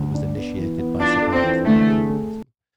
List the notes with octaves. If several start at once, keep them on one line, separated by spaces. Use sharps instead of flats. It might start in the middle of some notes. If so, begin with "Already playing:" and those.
Already playing: D2
D4
B3
E3
B3
D4 F4
A4
C4
E3
D3 A3
G#4
A3